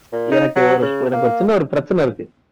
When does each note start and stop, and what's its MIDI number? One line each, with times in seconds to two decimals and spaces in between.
0.13 0.31 46
0.32 0.46 63
0.56 0.74 54
0.82 1.05 49
1.13 1.43 58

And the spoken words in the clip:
எனக்கு ஒரு எனக்கு ஒரு சின்ன ஒரு பிரச்சனை இருக்கு.